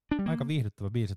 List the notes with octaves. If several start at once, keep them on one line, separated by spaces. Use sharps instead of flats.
D4
G3
A#3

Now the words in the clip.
aika viihdyttävä biisi.